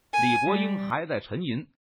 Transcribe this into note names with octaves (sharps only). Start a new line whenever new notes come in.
G#5
G3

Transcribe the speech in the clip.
李国英还在沉吟，